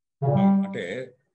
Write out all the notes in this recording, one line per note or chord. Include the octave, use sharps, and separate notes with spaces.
C#3
A#2
G3